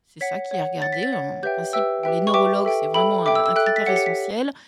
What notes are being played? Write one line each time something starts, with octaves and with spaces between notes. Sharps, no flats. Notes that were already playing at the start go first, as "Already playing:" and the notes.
C#5 F#5 B6
C#5 F#5
C#5 F#5 A6
B6
A6
C#5 F#5
G4 B4 E5 G5 G6
G4 B4 E5 G5 E6
G4 B4 E5 G5
C#6
G4 B4 E5 G5 D6
A4 E5 G5
A4 E5 G5 B5
A4 E5 G5 D6
E6
E6
A4 E5 G5 F#6
A6
B6
G4 C#5 F#5 C#7
C#7
B6